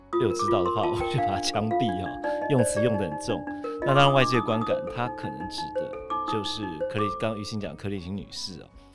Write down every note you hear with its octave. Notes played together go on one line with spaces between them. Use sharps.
F4 D#6
A#4
D6
F4
A#4 C6
F4 A5
A#4 G5
D4 F5
D4
A4
F4 F5
D4
D4
D#4 D5
D#4 D#5
C5 D5
G4 D5
D#4
D#4
D4
D4
A#4
F4 D#5
C6
D4 D6
D#6
D4
D6
D#4 D#6
D#4 D#6
D#6
C5
A4
D#4
D#4
D#4
D#4
C5
A4
D#4 D6
D#4 D#6
D#4
D#4
C5
A4 D6